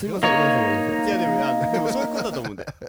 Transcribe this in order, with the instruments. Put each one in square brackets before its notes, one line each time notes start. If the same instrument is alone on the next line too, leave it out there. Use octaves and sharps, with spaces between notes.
[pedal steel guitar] A#3 D#4 C#5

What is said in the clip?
すいませんごめんなさいごめんなさい。いやでもあのでもそういうことだと思うんだよ。